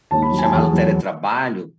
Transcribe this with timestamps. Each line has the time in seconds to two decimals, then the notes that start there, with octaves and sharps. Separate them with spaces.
0.11 D#2 A5
0.22 B5
0.32 F#3
0.38 G#5
0.42 A5
0.53 E2
0.73 F#3